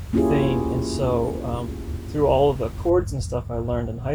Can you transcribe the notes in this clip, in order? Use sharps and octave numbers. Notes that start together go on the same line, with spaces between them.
A#3 C#4 E4 F4 G4 G#4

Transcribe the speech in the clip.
thing, and so um, through all of the chords and stuff I learned in high